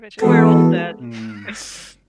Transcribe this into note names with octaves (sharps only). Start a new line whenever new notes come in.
E3 G#3 B3 F#4 A4